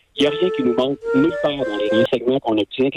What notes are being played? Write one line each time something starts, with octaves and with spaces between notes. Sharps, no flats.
A4
A#4
D5
C5
C5